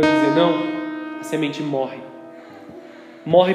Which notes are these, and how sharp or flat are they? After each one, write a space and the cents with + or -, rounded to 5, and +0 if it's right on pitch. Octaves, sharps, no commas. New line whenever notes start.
D#4 -10